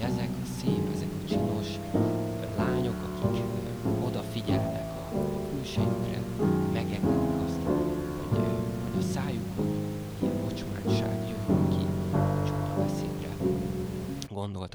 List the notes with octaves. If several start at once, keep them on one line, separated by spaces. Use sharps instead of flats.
C2 B2 F#3
G1 F#2 D#3 G#3
G2 E3 G#3
A2 F3 A#3 D#4
D2 D3 F#3
B1 A#2 G3
A2 F3 G#3 C#4 E4
A1 A2 E3
D2 D3 G3 A#3
B1 A#2 G3
F#2 D#3 G#3
E2 C#3 E3 G#3 C4
D2 D3 F3
C2 A#2 F#3 A3
G#1 F#2 C#3 F#3
G#2 D#3 G#3
G#2 E3 G3 B3
A2 F#3 A#3
F#1 F#2 D#3 G3
G1 G2 D3
F2 D3 G3
E1 D2 C#3 F#3
C#3